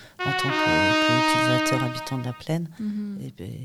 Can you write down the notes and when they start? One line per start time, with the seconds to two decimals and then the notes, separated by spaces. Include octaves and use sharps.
0.20 F#4
0.49 D#4